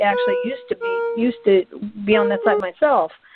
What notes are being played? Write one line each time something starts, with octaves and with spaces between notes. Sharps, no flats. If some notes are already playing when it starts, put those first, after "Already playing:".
B4
A#4
A#4
G#4